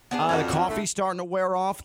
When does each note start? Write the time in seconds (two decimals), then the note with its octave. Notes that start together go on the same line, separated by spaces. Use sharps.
0.11 B3 D4 G#4
0.29 F2 C#4 D4 F#4
0.68 A2 D3 A3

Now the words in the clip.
Uh, the coffee's starting to wear off.